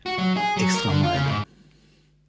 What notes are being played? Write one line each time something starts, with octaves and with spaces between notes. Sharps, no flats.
F#4
F#3
G#4
F#3
A#4
D3
F4
C#3
G#2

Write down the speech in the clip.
Extrameile,